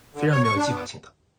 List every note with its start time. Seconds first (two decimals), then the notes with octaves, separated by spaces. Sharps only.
0.15 D3
0.32 C#5
0.44 C#6
0.56 D4
0.70 B3